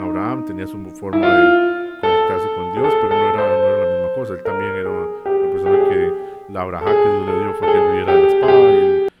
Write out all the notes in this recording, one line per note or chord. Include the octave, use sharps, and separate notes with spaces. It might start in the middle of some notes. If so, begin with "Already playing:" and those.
Already playing: D#4
E4
F4
A4
G#4
A4
A4
C5
A#4
G#4
G4
G4
G#4
G4
A4
G#4
A4
A4
G#4
G4
G#4
G4